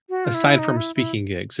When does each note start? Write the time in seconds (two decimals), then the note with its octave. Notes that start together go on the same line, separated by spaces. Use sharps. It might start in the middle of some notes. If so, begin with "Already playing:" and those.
0.09 F#4
0.25 F4
0.34 E4
0.59 D#4
0.77 E4
0.95 E4